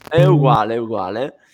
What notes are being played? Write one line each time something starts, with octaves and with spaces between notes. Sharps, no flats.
D3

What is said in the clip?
È uguale, è uguale.